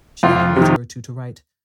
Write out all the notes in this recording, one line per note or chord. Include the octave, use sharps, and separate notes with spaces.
F2 F4
C3 D#3